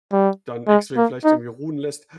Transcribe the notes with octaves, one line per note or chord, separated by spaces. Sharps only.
G3
G#3
A#3
D#4